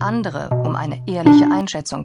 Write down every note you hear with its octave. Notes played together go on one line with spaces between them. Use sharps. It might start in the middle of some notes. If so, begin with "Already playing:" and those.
Already playing: B2
B2
B2 D4